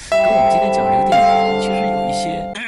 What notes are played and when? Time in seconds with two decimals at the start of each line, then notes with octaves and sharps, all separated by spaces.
0.12 G3 E5
0.29 C4
0.45 D3
0.62 G3
0.79 C4
0.96 D3
1.12 C4 F5
1.29 D3
1.45 D3